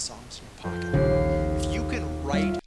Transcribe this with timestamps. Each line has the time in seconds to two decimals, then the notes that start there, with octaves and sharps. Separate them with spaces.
0.64 F2 G6
0.93 D#1 A#1 D#2 C#3 C7
2.33 G3 C#4 F4 E5